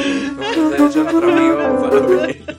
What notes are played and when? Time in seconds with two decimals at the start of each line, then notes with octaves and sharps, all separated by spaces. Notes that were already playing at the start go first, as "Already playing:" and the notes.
Already playing: C#4
0.55 E4
0.61 D#4
0.78 D4
0.94 D#4
1.11 E4
1.22 F4
1.27 D4
1.33 E4
1.49 D4
1.64 C4
1.70 B3
1.91 C4 G#4
2.07 F#4